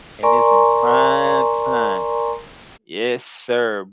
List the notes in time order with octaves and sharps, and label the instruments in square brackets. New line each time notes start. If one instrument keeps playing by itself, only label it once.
[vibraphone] A#4 D5 G#5 A#5 C6 C#6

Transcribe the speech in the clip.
and it's in prime time. Yes, sir.